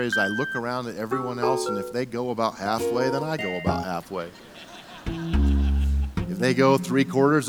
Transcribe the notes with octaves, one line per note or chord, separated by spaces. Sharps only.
G6
C#4 G4 E6
F#4 A4 D5 G5 A5 A#5
B4
F5
C#4 F4 A#4
B4 A#5
D#5 F#5 A#6 C7 F7
F2 G#4 F5 G#5
E3
C#2
F3 F#3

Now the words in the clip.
is I look around at everyone else, and if they go about halfway, then I go about halfway. If they go three quarters,